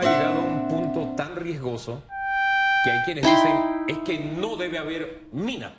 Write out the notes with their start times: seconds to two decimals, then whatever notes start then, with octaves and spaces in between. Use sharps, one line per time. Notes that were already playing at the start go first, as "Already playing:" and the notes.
0.01 A#2 C4 D4 F4 E5 F#5
2.12 G5
3.23 D#4 E4 G5 C6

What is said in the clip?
ha llegado a un punto tan riesgoso que hay quienes dicen, es que no debe haber minas,